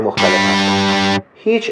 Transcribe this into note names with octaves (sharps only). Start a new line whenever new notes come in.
G2 G3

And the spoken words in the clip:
مختلف هستند هیچ